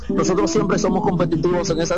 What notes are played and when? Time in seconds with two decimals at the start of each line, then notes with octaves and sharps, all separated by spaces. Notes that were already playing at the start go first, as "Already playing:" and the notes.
0.09 G3
0.25 E4
0.40 E4
0.57 E3
0.72 G#3
0.88 G#3
1.04 E3
1.20 E3
1.35 E3
1.51 G3
1.68 D#3